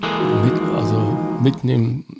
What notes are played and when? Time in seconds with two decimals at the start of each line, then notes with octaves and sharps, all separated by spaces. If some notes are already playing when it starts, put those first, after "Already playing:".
0.03 E3 G#3 A#3 A4 D#5
0.20 D#3 F3 D#4 F#4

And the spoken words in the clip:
mit, also mitten im